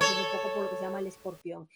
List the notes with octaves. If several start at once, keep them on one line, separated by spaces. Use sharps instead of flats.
A4 C#5